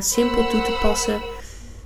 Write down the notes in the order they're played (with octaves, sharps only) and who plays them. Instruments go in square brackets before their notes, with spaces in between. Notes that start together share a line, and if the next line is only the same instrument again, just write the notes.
[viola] A#4 B5 [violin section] C5 F#5 E6